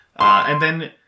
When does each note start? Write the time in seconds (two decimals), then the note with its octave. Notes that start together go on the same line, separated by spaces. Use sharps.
0.20 C6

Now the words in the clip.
Uh, and then